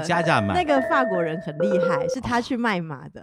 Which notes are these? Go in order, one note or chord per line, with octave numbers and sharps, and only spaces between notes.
E5
D#5
F5
E5
D#5
E5
D#5
C5
C5
B4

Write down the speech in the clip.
加价卖？那个法国人很厉害，是他去卖马的。